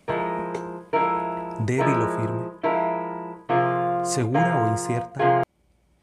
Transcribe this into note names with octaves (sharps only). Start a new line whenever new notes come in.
F3 G#3 E4 A#4
F3 G#3 E4 A#4
F3 G#3 E4 A#4
F3 G#3 E4 A#4
C3 F3 A#3 F4 G#4
C3 F3 A#3 F4 G#4
C3 F3 A#3 F4 G#4